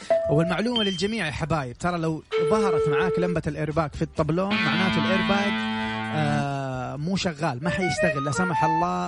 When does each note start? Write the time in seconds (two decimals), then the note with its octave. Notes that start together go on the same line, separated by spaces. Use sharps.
0.10 E5
0.76 G7
2.32 A4
4.51 A2 A3
7.63 D5
7.80 F#5
7.96 D#5
8.14 D#6
8.34 A#4
8.51 A5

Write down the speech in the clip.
والمعلومة للجميع يا حبايب ترى لو ظهرت معاك لمبة الايرباج في الطبلون معناته الايرباج آه مو شغال ما حيشتغل. لا سمح الله